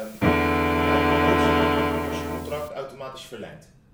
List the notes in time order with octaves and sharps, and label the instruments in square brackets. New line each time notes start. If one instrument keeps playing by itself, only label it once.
[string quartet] E2 D3